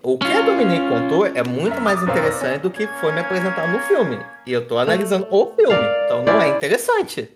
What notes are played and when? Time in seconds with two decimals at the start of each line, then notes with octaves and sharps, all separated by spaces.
0.22 C#4 F4
1.68 F#2 E5
1.86 D6 D#6 A6
2.06 F1 F#2 B2 C4 F5 E6
2.23 D5 A#6
2.41 C#4
2.76 A#3 C#4 G#6
4.87 A3
5.70 A#4 D5 F5
6.27 C#4 E4 C5 D5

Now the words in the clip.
O que a Dominique contou é muito mais interessante do que foi me apresentado no filme. E eu tô analisando o filme. Então não é interessante.